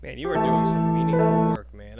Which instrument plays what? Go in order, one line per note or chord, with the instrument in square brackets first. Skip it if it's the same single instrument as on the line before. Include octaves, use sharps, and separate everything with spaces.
[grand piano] G4
[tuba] E3 [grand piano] A3 A4
[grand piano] B4
A3 A4